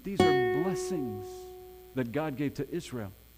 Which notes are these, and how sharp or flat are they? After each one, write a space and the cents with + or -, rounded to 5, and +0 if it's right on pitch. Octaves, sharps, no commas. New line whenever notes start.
F#4 -10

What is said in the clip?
These are blessings that God gave to Israel